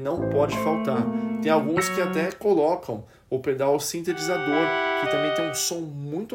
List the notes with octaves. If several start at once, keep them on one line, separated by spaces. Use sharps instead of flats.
A1 E3 C5
A3 C5 E5 C6
B2 A#3
F#3 C#5 E6 A#6 C#7
G4 F#5
E4
D#5